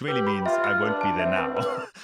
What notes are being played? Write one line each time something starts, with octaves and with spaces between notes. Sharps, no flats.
G4 B4
B5
F4 E5
F6
D4 B4
A5
C4 E5
B4
B4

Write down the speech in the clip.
really means I won't be there now.